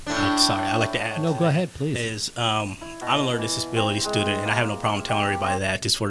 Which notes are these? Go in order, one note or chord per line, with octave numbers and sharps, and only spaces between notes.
A2 D4
E4
B2
E3
C4
G#3
A#3
E5
G4
C4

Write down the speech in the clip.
I'm sorry, I'd like to add. No, to go that ahead, please. Is um, I'm a learning disability student, and I have no problem telling everybody that, just for